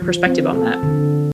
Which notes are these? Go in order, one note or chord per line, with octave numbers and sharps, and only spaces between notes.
F3
C4
A4
D3